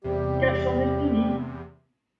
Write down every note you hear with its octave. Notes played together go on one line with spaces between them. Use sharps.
E2 C3 G3 G4